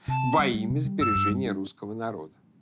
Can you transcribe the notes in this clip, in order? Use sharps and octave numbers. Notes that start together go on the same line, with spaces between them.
C3 A5
C4
G3
G3
C3
G3
G2 E6
G2
G3
D4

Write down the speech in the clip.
во имя сбережения русского народа,